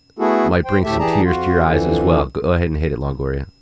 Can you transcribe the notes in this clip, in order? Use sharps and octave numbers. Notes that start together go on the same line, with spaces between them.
A3 B3 E4 F#4 G#4 A4
C5 G5
D2 A2 A3 G4 A4 E5
E3 G4 G#4 D5 A5 A#5
F2 F4 F#4
F2 D3 E3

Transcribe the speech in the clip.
might bring some tears to your eyes as well. Go ahead and hit it longoria.